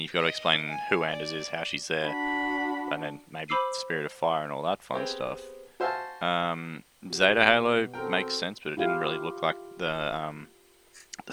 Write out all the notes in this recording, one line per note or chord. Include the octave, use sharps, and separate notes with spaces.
D#5
G#5
D5
D4 F#4 B5
C5 B5 D6 E6 C7 D#7
B3 C4 G4 G#4
F#4 C5 E5 F5 G#5 A5
B2 F#4 G4
C4 E4 F#4 A4 A#4 G5
E4 F4 G4 F5